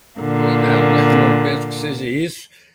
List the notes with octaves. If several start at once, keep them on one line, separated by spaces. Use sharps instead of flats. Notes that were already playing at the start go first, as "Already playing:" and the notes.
A#2 D3 A#3